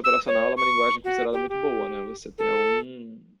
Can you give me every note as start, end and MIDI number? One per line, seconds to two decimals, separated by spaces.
0.04 0.20 88
0.27 0.53 73
0.57 0.95 85
1.04 1.24 66
1.33 1.49 67
1.49 2.15 67
2.38 2.79 69